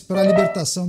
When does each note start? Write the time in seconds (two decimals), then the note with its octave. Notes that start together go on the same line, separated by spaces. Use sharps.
0.14 D5
0.26 D#5
0.36 E5